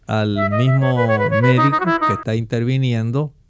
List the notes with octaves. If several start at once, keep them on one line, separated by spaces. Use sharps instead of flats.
E5
D#5
E5
C#5
B4
C#5
B4
C#5
B4
D#4
D#4
F#4
E4
D#4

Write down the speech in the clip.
Al mismo médico que está interviniendo,